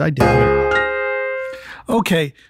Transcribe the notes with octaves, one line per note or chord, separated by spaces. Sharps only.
C#2 G#4 C5
F6 A#6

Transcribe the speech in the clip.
I doubt it. Okay.